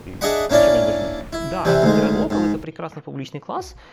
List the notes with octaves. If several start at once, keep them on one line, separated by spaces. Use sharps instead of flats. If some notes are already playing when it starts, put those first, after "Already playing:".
D4 G#4 D#5 E5 F#5 B5
A#3 C#4 D4 E4 D5
E4
C3 E3 G3
D2 G#2 G#3
G#2